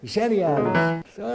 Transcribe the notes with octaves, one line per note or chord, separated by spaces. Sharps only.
D3
G#3
F#3
E3